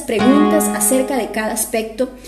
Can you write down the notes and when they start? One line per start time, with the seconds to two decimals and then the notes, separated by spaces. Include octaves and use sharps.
0.19 G#3 F#4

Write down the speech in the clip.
preguntas acerca de cada aspecto.